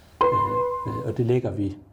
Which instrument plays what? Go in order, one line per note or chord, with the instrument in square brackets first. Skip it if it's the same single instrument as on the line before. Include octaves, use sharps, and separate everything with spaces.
[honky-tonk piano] B4 C6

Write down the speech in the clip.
Øh, øh, og det lægger, vi,